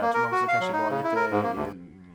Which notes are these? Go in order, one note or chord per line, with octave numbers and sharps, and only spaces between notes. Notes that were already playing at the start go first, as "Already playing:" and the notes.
A#3
A#4
F#4
F5
F#3
D#4
C#3
E4
A#4
G#2
A#3
D2